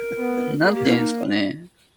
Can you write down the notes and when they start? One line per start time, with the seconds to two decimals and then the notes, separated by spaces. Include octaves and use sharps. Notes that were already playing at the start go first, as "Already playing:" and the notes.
Already playing: A#4
0.18 B3
0.63 A#3 G#4
0.75 G4
0.87 E4
0.98 D#4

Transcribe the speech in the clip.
なんていうんですかね。